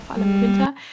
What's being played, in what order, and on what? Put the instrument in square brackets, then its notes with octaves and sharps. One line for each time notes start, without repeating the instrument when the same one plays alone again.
[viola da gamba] G3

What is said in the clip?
vor allem im Winter